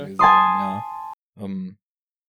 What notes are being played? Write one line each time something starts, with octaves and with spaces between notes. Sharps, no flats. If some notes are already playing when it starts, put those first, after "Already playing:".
G#5 A5 C6 D#6